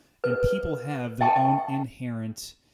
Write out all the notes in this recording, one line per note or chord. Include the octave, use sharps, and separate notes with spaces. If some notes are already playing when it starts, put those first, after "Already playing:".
B4
E5 G5 A5 C#6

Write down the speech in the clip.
And people have their own inherent